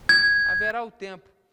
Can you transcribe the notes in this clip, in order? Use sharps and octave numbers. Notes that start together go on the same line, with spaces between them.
G#6